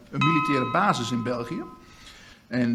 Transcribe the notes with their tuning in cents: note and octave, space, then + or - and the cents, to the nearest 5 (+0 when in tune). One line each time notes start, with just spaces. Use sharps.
C6 -40 D#6 +45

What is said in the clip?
een militaire basis in België. En